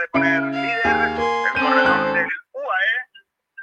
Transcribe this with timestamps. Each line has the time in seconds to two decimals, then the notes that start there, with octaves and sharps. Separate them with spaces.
0.14 C#3 E4 D7
0.53 F5
0.84 D#2 G#4
1.18 A#3 G#5 C6
1.55 C4 C#4 A4 G6 D#7
1.85 G#1 F#6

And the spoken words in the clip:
de poner líder, el corredor del UAE,